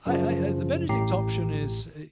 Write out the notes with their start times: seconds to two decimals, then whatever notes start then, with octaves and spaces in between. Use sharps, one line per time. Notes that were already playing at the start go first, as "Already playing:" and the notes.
0.07 F#2 C#3 F3
0.89 A1 A2 G4 A#5 C7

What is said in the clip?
I, I, the Benedict option is,